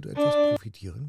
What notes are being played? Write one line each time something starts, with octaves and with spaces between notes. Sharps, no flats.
D4